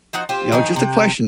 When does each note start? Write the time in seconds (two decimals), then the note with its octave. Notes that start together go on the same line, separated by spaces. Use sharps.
0.13 F3 D#4 F#4 F#5
0.29 C4 F4 G4 C5
0.52 D#3 F3 D#4 G#4
0.76 C3 G5